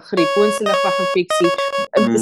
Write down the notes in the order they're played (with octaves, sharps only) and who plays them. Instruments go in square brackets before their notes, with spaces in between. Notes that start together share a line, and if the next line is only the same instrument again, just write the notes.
[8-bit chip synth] C#5
D#5
C#5
D#5
C#5
C#5
C#5
C#5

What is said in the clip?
griep, boonste ligweginfeksie, mm.